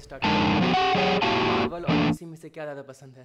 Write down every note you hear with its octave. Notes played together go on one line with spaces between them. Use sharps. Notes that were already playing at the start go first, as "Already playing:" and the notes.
F2 D3 G#3 D#4 A#4 A5
F3 B3 F#4 G4
G4 F#5
F#3 G4 G#4 C#5 F#5
A#3 E4 F#4 G4 F5 A5
E3 A3 A#3 D4